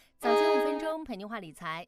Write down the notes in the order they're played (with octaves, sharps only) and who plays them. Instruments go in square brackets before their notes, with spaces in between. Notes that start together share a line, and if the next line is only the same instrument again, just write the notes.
[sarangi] D#4 [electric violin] G#4